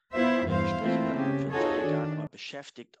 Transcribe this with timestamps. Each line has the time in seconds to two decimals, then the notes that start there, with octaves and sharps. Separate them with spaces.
0.13 B3 E4 F4 C5 E5
0.46 E2 G2 E4 C5 F5
0.80 E3 A3 A#3 C4 E4 F4
1.14 C#3 G4
1.51 D#4 F4 F#4 G#4 A4 C#5
1.82 D#3 D4